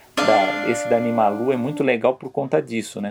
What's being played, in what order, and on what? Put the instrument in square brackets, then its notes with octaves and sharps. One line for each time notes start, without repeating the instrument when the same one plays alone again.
[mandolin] D4 F5